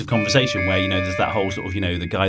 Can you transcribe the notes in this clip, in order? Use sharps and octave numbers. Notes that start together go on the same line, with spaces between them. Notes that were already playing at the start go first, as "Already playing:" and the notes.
D5 C#7 D#7
G#6 C7 C#7